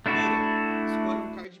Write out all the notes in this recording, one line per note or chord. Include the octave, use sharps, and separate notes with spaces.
A3 D4 E4 F#4